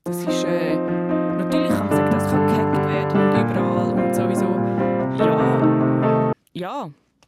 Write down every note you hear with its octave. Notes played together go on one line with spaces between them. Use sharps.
F3
C4 D#4
F3
C4 D#4
F3
C4 D#4
F3
C4 D#4
G2
D3 G3 D4 A4
G2
D3 G3 D4 A4
G2
D3 G3 D4 A4
G2
D3 G3 D4 A4
A#2
G3 C4 F4
A#2
G3 C4 F4
A#2
G3 C4 F4
A#2
G3 C4 F4
C3
D#3 A3 D#4 A4
C3
D#3 A3 D#4 A4
C3
D#3 A3 D#4 A4